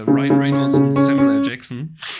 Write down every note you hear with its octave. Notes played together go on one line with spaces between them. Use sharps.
C#3
C#3
C#4
C#3
C#4
C#4